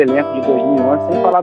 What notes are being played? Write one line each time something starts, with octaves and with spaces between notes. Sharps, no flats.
G2 E4
G3 A#3
G2
G3 A#3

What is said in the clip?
elenco de 2011 sem falar